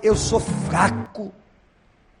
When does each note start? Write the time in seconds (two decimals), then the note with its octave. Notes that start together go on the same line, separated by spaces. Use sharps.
0.12 A#1 E2 B2 D3
0.48 C#3 E3 F3 G#3
0.63 E2 D#3 G3
0.83 G#2 A#3